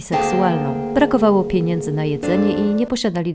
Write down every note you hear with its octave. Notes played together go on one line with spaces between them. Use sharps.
D2 A#3 G#4 G5 A5
F2 D4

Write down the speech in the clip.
seksualną. Brakowało pieniędzy na jedzenie i nie posiadali